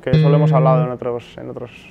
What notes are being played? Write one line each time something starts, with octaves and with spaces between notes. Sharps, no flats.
D#3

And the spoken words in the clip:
que eso lo hemos hablado en otros, en otros,